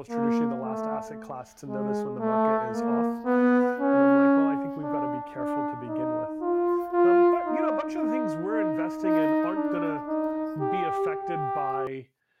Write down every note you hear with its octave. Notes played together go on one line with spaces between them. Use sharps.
A#3
A3
G#3
A3
A#3
B3
C#4
D4
D4
D#4
F4
F4
D#4
D#4
D#4
D#4
D4
D#4
G4
G4